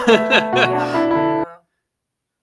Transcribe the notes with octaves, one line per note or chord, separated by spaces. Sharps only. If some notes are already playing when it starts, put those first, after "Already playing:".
Already playing: B3
A3 E5
A3
B2 F#4
D4
D4 E4
D3 E4